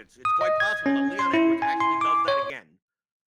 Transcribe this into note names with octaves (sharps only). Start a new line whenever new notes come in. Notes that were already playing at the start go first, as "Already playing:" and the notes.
D#6
D#5
G#6
C#4
C6
E4
G#5
C6
D6
C#5